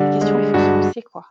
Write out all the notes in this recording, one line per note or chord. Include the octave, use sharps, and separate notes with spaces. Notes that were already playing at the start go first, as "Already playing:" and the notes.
Already playing: D3 G3
G#3
G2 F#4